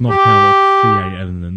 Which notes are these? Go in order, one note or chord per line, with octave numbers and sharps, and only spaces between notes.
G4